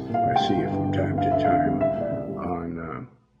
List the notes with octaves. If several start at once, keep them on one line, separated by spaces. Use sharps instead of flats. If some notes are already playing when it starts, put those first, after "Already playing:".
Already playing: C2
A#2 F5
C2
G3 G5
G1
G2
G1
E3
D2 F5
D3 E5
F5
D2
G3
C2 E5
A#2
D5
C2
G3